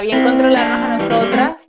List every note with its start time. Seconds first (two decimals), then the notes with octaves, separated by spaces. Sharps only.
0.12 C4 E4
0.56 A#3 D4
0.99 E3 G3
1.10 E3 G3
1.21 G3 A#3
1.32 A3 C4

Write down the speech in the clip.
bien controlarnos a nosotras,